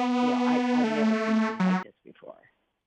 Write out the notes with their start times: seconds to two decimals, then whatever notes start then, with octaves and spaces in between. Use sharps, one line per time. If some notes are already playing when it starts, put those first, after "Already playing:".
Already playing: B3
0.84 A3
1.60 F#3